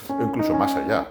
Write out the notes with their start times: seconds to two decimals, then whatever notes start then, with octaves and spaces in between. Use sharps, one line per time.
0.09 C#4
0.39 D#4
0.54 C#4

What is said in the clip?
o incluso más allá.